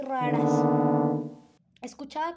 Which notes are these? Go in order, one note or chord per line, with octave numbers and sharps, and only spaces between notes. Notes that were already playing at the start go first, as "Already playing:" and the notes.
D3 D#3 A#3 B3